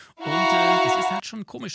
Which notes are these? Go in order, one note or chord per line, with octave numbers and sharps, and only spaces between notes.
E4 F#4 F5 A#5